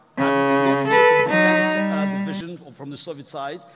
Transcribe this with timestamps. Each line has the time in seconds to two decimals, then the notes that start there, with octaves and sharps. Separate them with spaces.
0.18 C#3
0.87 A4 B4
1.30 F#3 D#4
1.76 G3